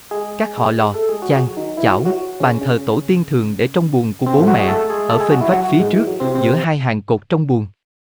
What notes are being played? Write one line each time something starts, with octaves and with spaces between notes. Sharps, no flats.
G#3 G#4
A3 A4
G#3 G#4
F#3 F#4
G#4
F#3 F#4
D#3 D#4
E3 E4
F#3 F#4
F#3 F#4
C#3 C#4
C#3 C#4
C3 C4
A2 A3
F#3 F#4
G#3 G#4
A3 A4
G#3 G#4
A3 A4
G#3 G#4
F#3 F#4
E3 E4
F#3 F#4
G#2 G#3
E3
F#3
C3 C4
C3 C4